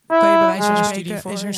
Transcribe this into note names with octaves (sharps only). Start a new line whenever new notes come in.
E4
G#3